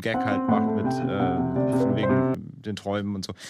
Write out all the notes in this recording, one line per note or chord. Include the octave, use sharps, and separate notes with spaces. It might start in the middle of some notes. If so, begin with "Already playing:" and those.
C4 F#5
C4
A2 F#5
A3
C3 G5
C3
C3 F#5
C3
C3 D5
C3
B4
C3
C5
C3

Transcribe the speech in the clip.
Gag halt macht mit, äh, von wegen den Träumen und so.